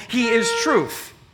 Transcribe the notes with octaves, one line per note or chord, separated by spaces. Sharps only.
A#4